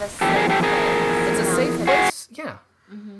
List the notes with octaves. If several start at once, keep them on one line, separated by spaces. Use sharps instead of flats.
E2 C3 F3 G4 A4
G#4 A#4
G4 A4
G#4 A#4
F#4 G#4